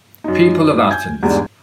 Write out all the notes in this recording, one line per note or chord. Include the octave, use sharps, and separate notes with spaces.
F#2 D#4
G#5 G6 G#6
E2 G#2 E3 G3 D4 D#4